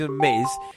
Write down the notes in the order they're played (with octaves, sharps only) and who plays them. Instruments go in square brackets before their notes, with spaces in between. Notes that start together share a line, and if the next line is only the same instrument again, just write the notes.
[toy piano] G4
G5
A5
C6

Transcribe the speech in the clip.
the Miz,